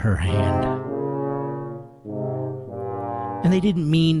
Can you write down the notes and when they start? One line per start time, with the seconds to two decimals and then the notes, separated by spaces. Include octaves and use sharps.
0.25 G#2 C3
0.84 A#2 C#3
2.06 G#2 C3
2.66 G2 A#2